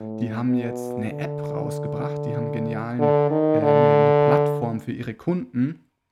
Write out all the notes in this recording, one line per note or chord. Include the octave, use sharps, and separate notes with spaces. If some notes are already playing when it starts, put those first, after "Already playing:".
Already playing: A2
B2
D3
D3
D#3
D3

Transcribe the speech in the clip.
die haben jetzt eine App rausgebracht, die haben genialen, äh, eine, eine Plattform für ihre Kunden,